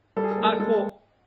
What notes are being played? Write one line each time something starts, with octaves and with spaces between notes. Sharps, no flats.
G3 A4
G#4
A4
A#3
A4
G#3 A4